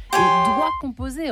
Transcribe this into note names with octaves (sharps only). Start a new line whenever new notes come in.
G4 C#5 G#5 C6